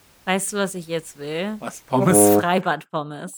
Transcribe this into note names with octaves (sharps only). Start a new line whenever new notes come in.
C3
G3
G#2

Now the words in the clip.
Weißt du, was ich jetzt will? Was, Pommes? Freibad-Pommes.